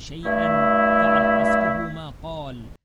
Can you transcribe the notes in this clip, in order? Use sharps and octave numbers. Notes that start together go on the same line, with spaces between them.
G2 A3 E4